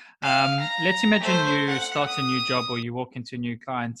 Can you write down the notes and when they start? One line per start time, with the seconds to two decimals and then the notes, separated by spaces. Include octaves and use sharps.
0.22 F5
0.60 A#5
1.21 A3 C5
1.67 F#5
2.07 D#6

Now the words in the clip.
Um, let's imagine you start a new job or you walk into a new client